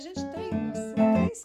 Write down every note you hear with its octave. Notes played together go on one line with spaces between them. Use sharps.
C#4
A4
D3 A3 D4
A3
A3 C4 E5 F5 A5
F#2 A3 G4 C5